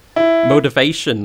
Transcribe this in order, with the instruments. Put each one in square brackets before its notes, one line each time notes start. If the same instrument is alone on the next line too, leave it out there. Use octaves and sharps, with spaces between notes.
[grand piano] E4